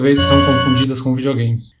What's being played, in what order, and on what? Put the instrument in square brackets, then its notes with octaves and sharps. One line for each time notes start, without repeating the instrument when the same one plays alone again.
[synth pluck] F2 [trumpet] C#5 [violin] F#6